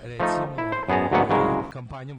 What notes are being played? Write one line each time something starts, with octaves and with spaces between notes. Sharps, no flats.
F3 A3 D#4
E4
C5
F#2 B3 G#4 A5 A#5
D2 G#2 F#3 A#3 B3 F#5
C2 C#3 F#3 G#3 A#4